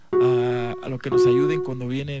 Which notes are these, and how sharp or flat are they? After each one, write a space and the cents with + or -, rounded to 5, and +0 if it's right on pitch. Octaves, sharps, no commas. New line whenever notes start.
F#4 -5
F#4 -25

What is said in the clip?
a, lo que nos ayuden cuando viene